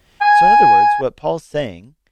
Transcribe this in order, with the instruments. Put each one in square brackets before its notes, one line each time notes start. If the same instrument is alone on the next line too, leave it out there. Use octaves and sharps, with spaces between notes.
[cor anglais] G#5